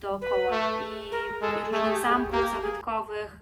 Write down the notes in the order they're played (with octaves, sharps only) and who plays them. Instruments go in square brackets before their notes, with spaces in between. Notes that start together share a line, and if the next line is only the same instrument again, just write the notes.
[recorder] B4
[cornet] A3
[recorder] A#4
[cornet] G#3 [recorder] A4
[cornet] A3 [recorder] G#4
[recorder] G#4
G4
G#4
G4
[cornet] A#3 [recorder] G4
[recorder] G#4